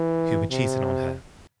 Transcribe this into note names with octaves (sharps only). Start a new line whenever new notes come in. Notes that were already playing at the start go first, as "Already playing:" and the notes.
Already playing: E3
C3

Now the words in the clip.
who had cheated on her